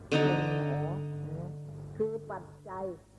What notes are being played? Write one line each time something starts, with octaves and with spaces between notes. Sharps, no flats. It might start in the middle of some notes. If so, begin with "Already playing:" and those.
D3 D#4 D#5 A#5